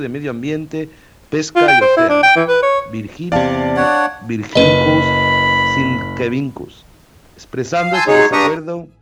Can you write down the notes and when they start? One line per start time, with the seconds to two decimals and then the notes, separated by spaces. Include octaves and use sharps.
1.56 F4
1.68 G5
1.81 C5
1.97 E4
2.09 D4
2.23 G5
2.36 E3
2.48 B4
2.63 C#5
3.32 E2 C3 D5 F5 A5
3.77 D4 C#5 F#5
4.55 F#1 B4 D#5 B5
7.75 F5
7.93 G#5 A5 C6 E6 G6
8.07 F#3 G#3 D#4 G#4 C#5
8.33 G2 D4 G4 A#5 C#6 D#6